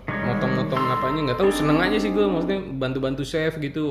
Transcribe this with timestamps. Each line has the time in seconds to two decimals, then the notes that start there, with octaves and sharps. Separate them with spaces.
0.08 D#3 G3 G#3 D#4 C#5
0.76 A4 A#5 C6 E6
1.43 C4 D4 D#4 G#4 A4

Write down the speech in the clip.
motong-motong apanya nggak tahu seneng aja sih gue maksudnya bantu-bantu chef gitu.